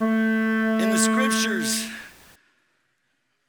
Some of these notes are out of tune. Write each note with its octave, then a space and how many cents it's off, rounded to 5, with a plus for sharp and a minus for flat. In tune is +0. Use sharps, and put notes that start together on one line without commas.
A3 +10